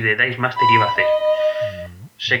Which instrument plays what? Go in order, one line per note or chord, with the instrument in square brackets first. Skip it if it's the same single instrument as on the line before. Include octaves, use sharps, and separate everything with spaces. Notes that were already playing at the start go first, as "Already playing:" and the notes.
[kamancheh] B5
D#5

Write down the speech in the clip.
de Dice Master iba a hacer. Sé